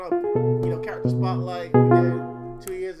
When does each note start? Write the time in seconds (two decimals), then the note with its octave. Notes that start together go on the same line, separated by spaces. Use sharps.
0.12 F4
0.24 G#4
0.35 B2 A4
1.05 B2
1.74 B2 G#4
1.91 F4